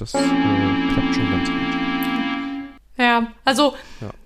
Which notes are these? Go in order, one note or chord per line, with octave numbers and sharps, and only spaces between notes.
F2 A#3 C4 C#4 E4